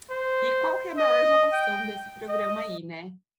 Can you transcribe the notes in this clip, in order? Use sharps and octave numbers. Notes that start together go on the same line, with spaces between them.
C5
D#5
G5
D#5